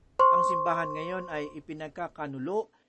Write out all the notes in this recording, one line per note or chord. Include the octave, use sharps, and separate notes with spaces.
C5 C6 C#6